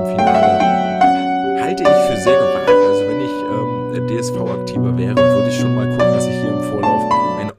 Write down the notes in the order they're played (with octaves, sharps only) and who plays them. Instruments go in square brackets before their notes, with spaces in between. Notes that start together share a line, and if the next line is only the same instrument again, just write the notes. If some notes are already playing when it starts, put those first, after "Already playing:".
Already playing: [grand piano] F#3 [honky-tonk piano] E5
[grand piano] A3 [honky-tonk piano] G5
[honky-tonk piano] F#5
E5
F#5
[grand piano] F#3 [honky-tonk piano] G5
[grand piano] C#4 [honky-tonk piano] F#5
[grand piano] G4
[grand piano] F#3 [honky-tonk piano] D5
[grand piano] G4 [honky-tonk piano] C#5
[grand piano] D4 [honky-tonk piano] B4
[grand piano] D4
B2
B2
F#3
B2
[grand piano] B2 [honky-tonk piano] C#5
[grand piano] B2
[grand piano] F#3 [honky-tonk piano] D5
[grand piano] D4
[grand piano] A3 [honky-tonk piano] A5
[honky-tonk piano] B5
[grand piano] F#3